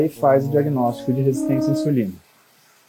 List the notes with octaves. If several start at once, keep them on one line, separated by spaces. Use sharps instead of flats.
A#2
C#4
D#4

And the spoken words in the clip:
e faz o diagnóstico de resistência à insulina.